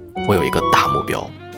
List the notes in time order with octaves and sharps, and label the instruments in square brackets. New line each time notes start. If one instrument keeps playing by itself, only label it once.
[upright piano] F#3 [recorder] F#5
[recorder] B5
[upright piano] E3 [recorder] C#6
[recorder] D6